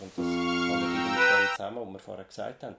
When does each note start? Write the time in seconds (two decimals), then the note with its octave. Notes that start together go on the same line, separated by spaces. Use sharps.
0.18 F2 F5 C#6 F6
0.76 G5 A#5 E6
1.18 B4